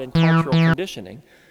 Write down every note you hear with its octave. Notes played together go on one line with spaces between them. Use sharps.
E3
E3